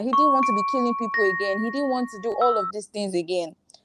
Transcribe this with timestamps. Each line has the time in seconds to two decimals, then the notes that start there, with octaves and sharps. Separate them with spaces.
0.13 C#6
0.43 D7
1.14 A#6
2.41 E6